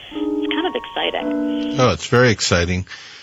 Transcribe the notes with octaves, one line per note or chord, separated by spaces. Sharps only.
D4 D#4 G#4
A#5 C#6
A#3 D4 B4 E5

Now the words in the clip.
It's kind of exciting. Oh, it's very exciting.